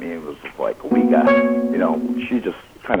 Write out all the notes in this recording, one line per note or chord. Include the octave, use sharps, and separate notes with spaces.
A#3 B3 F#4
C#5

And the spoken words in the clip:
me and was like, "We got." You know, she just kind